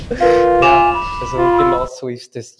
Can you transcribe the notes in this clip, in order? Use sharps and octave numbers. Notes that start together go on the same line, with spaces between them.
F4 A#4 B4 F5
G#5 D6 E7 F7
B5
F4
E6